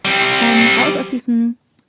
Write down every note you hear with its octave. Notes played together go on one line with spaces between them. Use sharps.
G3 C4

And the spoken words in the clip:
ähm, raus aus diesem